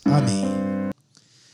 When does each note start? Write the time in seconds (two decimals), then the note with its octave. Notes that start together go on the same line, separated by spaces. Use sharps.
0.06 G2
0.43 C4